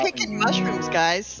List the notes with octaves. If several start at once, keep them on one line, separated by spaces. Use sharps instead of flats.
D#3 G#3 B3 F#4
F#3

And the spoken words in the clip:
picking And, mushrooms, guys.